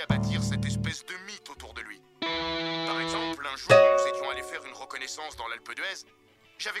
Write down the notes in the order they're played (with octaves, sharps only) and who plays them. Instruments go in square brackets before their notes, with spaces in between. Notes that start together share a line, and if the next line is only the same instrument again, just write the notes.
[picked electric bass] D2 A2 G3
[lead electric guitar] E4 B4
[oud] F#4 C#5 D#5